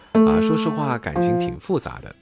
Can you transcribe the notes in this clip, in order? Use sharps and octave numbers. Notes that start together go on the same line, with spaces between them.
A3
F3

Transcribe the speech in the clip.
啊，说实话，感情挺复杂的。